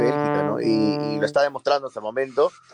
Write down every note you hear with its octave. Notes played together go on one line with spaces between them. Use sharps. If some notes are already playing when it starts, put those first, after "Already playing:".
Already playing: D3
D3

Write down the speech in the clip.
de Bélgica, ¿no? Y, y lo está demostrando hasta el momento.